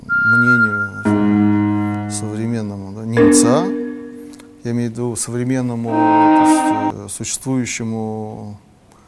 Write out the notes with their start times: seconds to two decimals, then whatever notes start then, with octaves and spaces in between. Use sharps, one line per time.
0.10 F6
1.05 G#2
3.17 B3 D4 A#4
5.90 C4 D#4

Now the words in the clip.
мнению современному да, немца, я имею в виду современному, то есть э, существующему